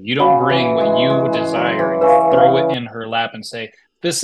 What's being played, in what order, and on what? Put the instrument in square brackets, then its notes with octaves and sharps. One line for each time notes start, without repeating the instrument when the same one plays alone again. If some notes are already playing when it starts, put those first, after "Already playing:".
[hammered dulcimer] C#3 [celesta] F#4 C#5 F#5 B5
[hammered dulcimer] E3
G#3
G#3
G#3
F#3
E3
[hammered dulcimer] C#3 [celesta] B4 G#5 C#6
[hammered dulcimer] C#3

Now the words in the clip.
You don't bring what you desire and throw it in her lap and say, This